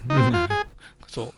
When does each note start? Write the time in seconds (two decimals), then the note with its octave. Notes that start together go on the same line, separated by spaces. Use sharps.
0.10 D#4
0.17 C4
0.34 F4
0.50 G#4